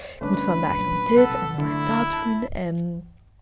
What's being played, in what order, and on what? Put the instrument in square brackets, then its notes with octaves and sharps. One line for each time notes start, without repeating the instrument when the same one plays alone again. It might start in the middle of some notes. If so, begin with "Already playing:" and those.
[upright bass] D3 G3 [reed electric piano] A3 C#4 D4 [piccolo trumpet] B4
[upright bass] A#2 F#3
[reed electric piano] C2 F#5 [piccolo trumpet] A4
[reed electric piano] D3 A3 [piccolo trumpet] E4
[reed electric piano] A5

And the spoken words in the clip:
Ik moet vandaag nog dit en nog dat doen en